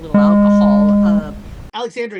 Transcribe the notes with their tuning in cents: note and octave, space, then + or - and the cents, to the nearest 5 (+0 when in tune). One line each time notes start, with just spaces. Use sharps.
G#3 -25